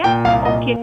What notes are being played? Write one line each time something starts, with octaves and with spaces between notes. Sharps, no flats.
A#2 G5
C2 F5
A#2 D#5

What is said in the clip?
es o quién